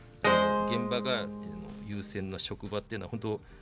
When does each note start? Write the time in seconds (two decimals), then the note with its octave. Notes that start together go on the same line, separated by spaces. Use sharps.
0.24 G#3 C5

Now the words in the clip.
あの現場があの優先な職場っていうのは本当